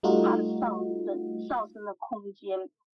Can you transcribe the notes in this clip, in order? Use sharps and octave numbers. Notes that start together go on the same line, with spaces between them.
G3 A3 D#4 F4 F#4